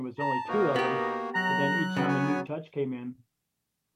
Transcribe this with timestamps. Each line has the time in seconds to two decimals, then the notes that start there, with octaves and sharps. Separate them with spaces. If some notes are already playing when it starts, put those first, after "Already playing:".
0.19 A5 A#5
0.49 B2 A#3 D#4 F#4 A#4
0.76 B3 G4
1.35 F#2 F#3 A#5 F#6
1.96 C#3 B3 F#4
2.08 C#5 G#5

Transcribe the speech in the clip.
It was only two of them, but then each time a new touch came in,